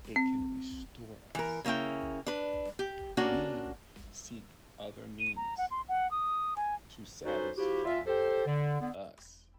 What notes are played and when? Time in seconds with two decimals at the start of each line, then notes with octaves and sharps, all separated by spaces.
0.16 C4
1.35 E3 A#4
1.65 C#3 A#3 C#4 E4 G5
2.26 D4 B4
2.79 G4
3.17 A#3 C#4 D4 F#4
5.20 D#7
5.36 A#5
5.58 F#5
5.71 C6
5.89 F#5
6.11 D#6
6.56 G#5
7.24 C#4 D#4 F#4 A4 B4 C5
7.57 F3 E4 F#4 G4
7.84 F4 E5
8.07 G4 A4 C5
8.46 D3
8.80 D3 B3